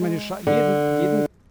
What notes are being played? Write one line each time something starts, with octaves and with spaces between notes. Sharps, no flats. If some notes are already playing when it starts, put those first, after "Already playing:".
Already playing: G#3
D3